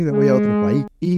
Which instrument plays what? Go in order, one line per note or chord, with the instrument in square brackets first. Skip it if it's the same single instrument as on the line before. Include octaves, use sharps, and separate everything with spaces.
[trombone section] G#3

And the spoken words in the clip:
y me voy a otro país.